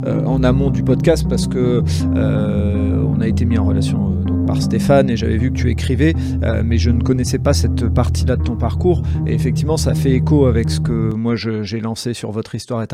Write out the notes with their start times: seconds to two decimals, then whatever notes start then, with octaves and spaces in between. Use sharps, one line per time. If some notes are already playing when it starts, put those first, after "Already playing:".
Already playing: C3
0.11 D#3
0.31 C2
0.49 F#3
0.68 C3
0.87 D#3
1.06 C2
1.25 F#3
1.43 C3
1.62 D#3
1.81 F2
2.00 C4
2.18 D3
2.37 G3
2.56 F2
2.75 C4
2.94 D3
3.13 G3
3.31 F2
3.50 C4
3.69 D3
3.88 G3
4.06 F2
4.26 C4
4.45 D3
4.63 G3
4.82 E1
5.01 E1
5.19 E2
5.39 C3
5.57 E1
5.76 E1
5.95 E2
6.14 C3
6.33 E1
6.52 E1
6.70 E2
6.90 C3
7.08 E1
7.27 E1
7.45 E2
7.64 C3
7.83 E1
8.02 E1
8.20 D#2
8.40 D#3
8.59 E1
8.78 E1
8.96 D#2
9.15 D#3
9.34 E1
9.53 E1
9.71 D#2
9.90 D#3
10.09 E1
10.28 E1
10.47 D#2
10.65 D#3
10.84 A#1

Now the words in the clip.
en amont du podcast parce que euh, on a été mis en relation donc par Stéphane et j'avais vu que tu écrivais, mais je ne connaissais pas cette partie-là de ton parcours. Et effectivement, ça fait écho avec ce que moi j'ai lancé sur Votre histoire est